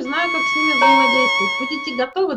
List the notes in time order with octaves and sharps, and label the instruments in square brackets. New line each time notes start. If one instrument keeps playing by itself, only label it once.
[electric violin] C#6
[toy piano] C#5 A#5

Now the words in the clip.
знаю, как с ними взаимодействовать. Будете готовы,